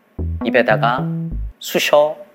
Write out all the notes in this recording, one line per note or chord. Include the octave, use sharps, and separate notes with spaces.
E2
B3
D3
E3
G#1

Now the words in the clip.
입에다가 쑤셔